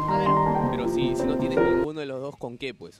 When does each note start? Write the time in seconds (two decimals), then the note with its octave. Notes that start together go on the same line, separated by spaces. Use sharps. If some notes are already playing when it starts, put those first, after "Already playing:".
Already playing: D#3 C6
0.08 G3 A#5
0.26 D#3 C6
0.37 A#5
0.46 A#3 A5
0.55 G5
0.63 C3
0.83 F3
1.02 C3
1.19 C4
1.39 C3
1.57 F3 A#4